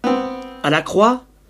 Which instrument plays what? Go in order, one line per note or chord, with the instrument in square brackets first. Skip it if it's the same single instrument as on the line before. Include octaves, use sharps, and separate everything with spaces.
[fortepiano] B3 C4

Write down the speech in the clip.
À la croix,